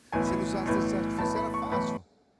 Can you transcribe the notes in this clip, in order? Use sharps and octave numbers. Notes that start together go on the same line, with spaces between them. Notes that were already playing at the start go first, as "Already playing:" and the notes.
B1 A2 E3 G#5
B1 A2 E3
B1 A2 E3 A5
B5
C#6
B1 A2 E3 B5